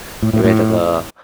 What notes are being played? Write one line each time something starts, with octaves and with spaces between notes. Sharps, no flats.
A2
A2
A2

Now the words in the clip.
因为这个